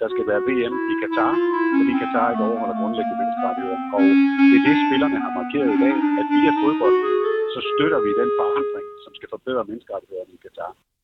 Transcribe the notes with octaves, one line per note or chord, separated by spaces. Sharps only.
F#4
F#4
E4
E4
F4
E4
C#4
C4
B3
A3
A#3
A3
A#3
A#3
B3
C4
C#4
C#4
D4
C#4
B3
C#4
D4
C#4
D#4
D4
D4
D#4
F#4
G#4
A4
G#4